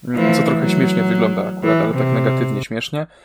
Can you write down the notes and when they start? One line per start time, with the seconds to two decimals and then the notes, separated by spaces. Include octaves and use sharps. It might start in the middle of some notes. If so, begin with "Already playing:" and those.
0.15 E3 F3 A3
0.59 F#3
1.63 E3
1.94 C3